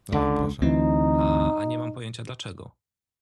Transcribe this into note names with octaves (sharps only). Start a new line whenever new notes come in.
C#2 D3
D2 E3 C4 D#4